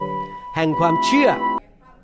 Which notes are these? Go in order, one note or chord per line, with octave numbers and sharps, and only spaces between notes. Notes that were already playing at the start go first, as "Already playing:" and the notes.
Already playing: G2 D3 F#3 B5
G2 E3 A3 C4 F4 B5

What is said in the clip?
แห่งความเชื่อ